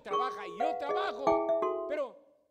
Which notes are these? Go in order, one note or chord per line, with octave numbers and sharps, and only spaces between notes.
G#4 A#4 C#6
B4 F5 F#5
G#4 D#5
E4 G#4 E5 G5 G#5 D6
E5
F#4 A4 C6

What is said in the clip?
trabaja y yo trabajo. Pero,